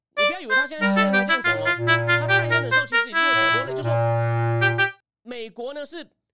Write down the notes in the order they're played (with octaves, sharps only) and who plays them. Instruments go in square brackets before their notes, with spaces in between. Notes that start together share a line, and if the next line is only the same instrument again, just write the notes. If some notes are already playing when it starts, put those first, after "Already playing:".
[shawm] D5
C5
[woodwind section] G3 [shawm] A#4
[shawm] A4
G4
E4
[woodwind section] A2 [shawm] F4
[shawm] F4
[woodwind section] A#2
[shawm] E4
F4
G4
A#4
C5
A#4
E4
[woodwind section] A2
A#2
C3
A#2
[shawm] G4
G4